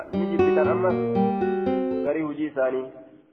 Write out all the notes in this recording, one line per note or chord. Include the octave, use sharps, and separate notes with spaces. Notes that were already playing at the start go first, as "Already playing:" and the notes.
G3
F#4
A#2
A#3
G3
F#4
C4
A4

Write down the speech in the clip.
نجبتا أمس قريه جيساني.